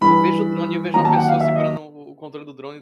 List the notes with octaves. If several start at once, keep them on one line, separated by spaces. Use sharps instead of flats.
G2 E3 B5
D#2 D#3 F#3 A#5
A5
G5
F#5
F5
E5
D#5